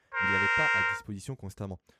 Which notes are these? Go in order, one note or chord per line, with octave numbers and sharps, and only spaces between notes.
A#4 C5